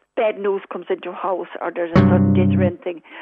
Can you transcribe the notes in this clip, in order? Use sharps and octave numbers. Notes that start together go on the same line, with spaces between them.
G2 C3 F#3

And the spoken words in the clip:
bad news comes into a house or there's a sudden death or anything,